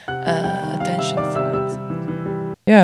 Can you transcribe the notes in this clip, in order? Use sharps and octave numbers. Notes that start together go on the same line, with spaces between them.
C3 F#5 F#6
G3
G3 G5 G6
D#3
G3 F5 F6
C3 E5 E6
D#3 D5 D6
C3 E5 E6
G3 E5 E6
G3
E3
E3
G3